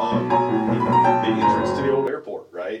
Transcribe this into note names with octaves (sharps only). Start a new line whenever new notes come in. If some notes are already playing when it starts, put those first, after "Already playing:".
Already playing: A5 B5
B1
F#3 G#5 A#5
A2
B1
B5
B1
A#5
F#3 G5 A5
A2
F#1 G#5 A#5
F#3
C#3